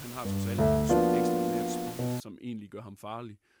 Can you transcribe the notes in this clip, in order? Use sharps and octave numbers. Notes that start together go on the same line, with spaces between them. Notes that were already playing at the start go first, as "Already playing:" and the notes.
G2
D2 A4 E5
F3 A#3 B3 D4 F4 F#4
B2